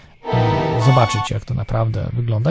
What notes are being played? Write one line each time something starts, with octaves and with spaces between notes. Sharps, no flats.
B3 D#4 E4 G4 A4 A#4
F#5 A5 C#6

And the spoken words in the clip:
i, zobaczyć, jak to naprawdę wygląda.